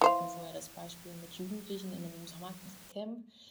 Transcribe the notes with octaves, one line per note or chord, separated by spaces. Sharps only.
E3 C5 F5